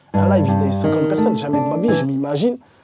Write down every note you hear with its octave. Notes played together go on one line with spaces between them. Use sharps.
G2
G2
D#3
A3
D4
E3